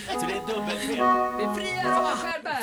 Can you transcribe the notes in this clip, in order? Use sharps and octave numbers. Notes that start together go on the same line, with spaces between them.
B3 G#4
G#3
B3 F#4 D#5
G#3
B3 F#4 D#5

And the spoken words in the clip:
Så det är dubbelfel. Vi friar Robin Stjernberg!